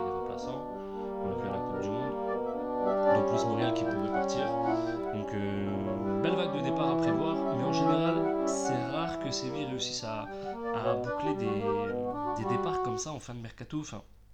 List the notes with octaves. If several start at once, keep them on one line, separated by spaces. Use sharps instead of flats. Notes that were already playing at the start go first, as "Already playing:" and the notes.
Already playing: A#3 F#4
B2
D4
G3
A#3
B2
A#4
D4 G4
G3 A#4
A#3 D5
B2 D5
E5
D4
G3
E5
C#4 D5
A#2 E5
E4 G5
G3 G5
C#4 F#5
A#2 G5
E4 F#5
G5
G3
F#5
C#4
A#2
E5
E4
C#5
G3
B4
C#4 F#4
G4
E3
E4
E4
F#4
G3 D5
E5
C#4
E5
E3
E4 E5
E5
G3
F#5
C#4
E5
E3 F#5
E4
G3
A#3
B2
D4
G3 G5
F#5
A#3
D5
B2
C#5
D4 B4
G4
G3
F#4
A#3
G4
B2 A#4
F#4
D4
F#4
G3
F#4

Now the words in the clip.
il est remplaçant. On l'a vu à la Coupe du Monde. Donc Luis Muriel qui pourrait partir. Donc euh, belle vague de départ à prévoir, mais en général c'est rare que Séville réussisse à, boucler des, départs comme ça en fin de mercato. Enfin,